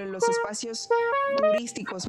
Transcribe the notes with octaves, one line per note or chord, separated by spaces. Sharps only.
A#4
A#4
C#5
D#5